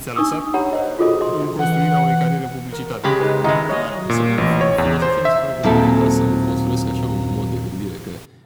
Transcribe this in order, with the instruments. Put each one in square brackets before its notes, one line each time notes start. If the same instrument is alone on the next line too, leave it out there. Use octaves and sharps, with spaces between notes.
[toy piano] D4 D#4 C#6 D#6 E6
G4 C#5 F#5 A#5 B5
C5 D#5
F4 F#4 G#4 A4 C5 D#5
D#5 C6
[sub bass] E3 [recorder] F#5
[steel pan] A#4
[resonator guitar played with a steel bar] C#3 G#3 G4 [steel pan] B5
[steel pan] D#4 B4 G#5
[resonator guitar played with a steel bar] D#3 G#3 [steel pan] E4 D#5 F#5
[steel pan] C#5 D#5
[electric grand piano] A#2
A1
C#5
E2
C5
E5
[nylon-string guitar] D#2 A#2 F#3 C4 E4 A4